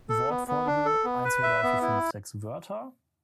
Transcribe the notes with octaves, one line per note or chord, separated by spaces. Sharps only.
A4
B3
B3
D4
A4
B3
B4
E5
B3
E4